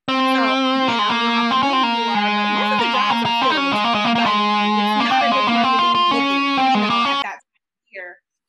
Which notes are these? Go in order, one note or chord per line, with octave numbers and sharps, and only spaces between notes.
C4
A#3
G#3
A#3
C4
C#4
C4
A#3
G#3
A#3
G#3
A#3
A#3
C4
D#4
C#4
G#3
A#3
G#3
A#3
A#3
G#3
A#3
C4
A#3
G#3
A#3
C4
F4
F4
C#4
C4
G#3
A#3
C#4